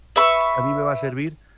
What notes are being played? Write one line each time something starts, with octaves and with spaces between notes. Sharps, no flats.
B4 E5 C#6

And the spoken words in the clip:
a mí me va a servir